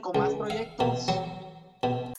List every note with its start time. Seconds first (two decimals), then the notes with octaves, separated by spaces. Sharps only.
0.15 C#2
0.50 F5
0.80 B2
1.08 F#3
1.83 B2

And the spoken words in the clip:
con más proyectos?